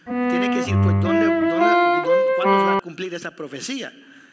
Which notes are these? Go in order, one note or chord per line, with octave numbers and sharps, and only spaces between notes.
B3
G2
E4
F4
C5
G3